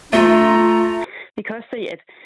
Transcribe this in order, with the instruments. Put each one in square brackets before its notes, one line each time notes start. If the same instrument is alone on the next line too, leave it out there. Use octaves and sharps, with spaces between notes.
[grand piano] A3 [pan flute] F4 [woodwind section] A#5